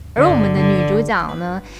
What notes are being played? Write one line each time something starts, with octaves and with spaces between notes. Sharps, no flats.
D3
D3